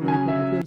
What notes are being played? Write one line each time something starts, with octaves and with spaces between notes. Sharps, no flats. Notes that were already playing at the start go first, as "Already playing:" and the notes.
Already playing: C#3 F#3
G#5
E5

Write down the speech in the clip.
le dijo mujer,